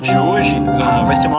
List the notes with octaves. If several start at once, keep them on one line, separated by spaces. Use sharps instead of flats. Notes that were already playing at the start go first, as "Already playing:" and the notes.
Already playing: C3
G3 F5
D2
C3 F5
F5 A5
F2
G5 A#5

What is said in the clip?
de hoje uh, vai ser uma